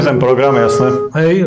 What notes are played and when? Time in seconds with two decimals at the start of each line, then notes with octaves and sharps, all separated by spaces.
0.01 F4
0.14 F#4
0.28 G4
0.41 G#4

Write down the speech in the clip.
ten program, jasné. Hej,